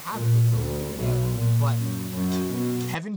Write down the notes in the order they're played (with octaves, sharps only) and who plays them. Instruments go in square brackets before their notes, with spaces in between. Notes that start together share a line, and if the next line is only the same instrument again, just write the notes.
[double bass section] A#2
D2
B1
A#2
F#2
F#2
B2